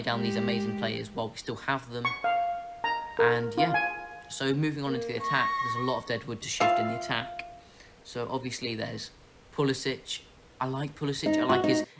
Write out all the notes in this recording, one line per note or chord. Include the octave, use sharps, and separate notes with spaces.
G#3 G4
C#6
F5
A#5
A#4
F4
G#5
A#3
C#6 A#6
F4 E5 F5
D#4
F#4
D#4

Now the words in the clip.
down these amazing players while we still have them. And yeah, so moving on into the attack, there's a lot of deadwood to shift in the attack. So obviously there's Pulisic. I like Pulisic. I like his